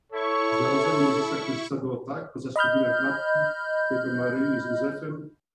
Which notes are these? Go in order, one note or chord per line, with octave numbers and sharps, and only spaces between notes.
E4 A4 C#5 C#6
D#5 B5 F6 G6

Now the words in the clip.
Z narodzeniem Jezusa Chrystusa było tak, po zaślubinach matki, jego Maryi z Józefem,